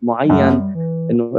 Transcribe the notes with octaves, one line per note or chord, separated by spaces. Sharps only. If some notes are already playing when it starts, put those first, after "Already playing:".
F#3
F#2 G3
A3
B3
G3
E3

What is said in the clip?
معين إنه